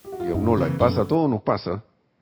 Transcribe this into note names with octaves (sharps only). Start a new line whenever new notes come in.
G4
F#4
F4
E4
F#2 C#4 D#4
C#3 E3 A#3 C4
F#2 A3 B3